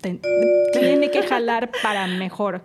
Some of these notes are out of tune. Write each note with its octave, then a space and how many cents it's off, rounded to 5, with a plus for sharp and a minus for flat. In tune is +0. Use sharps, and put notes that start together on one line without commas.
F4 +45 D5 +0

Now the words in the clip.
tiene que jalar para mejor.